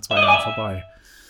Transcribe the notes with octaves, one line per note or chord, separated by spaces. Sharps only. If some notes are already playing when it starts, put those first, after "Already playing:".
E5
D#5
D5
G#5
E5